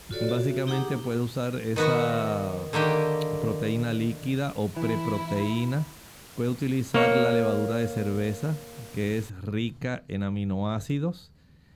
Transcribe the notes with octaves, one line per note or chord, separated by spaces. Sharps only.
F4 F#4 A4 C#5 D5
F#4 E5
D#4 G4 G#4 F#5 A#5 D6
D#3 B3 F#4
D3 D#3 A#3 G4
E3 E4
A#3 C#5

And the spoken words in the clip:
básicamente puede usar esa proteína líquida o preproteína. Puede utilizar la levadura de cerveza, que es rica en aminoácidos.